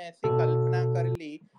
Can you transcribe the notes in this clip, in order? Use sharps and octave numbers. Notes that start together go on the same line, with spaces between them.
B2 A4